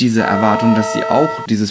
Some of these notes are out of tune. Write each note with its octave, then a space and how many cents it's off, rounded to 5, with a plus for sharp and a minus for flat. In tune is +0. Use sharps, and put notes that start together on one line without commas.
A4 +30 E5 -25 A#5 -5